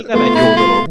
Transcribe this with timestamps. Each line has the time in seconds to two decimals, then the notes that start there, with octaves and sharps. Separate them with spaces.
0.14 A3 B3 F4
0.35 E4
0.57 F4